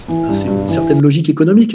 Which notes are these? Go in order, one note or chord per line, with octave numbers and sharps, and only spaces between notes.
E3
G2
G2
E3